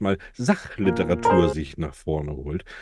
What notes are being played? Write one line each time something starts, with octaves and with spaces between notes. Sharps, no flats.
A#2 A#3
A#4
G#4 C5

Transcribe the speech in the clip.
mal Sachliteratur sich nach vorne holt,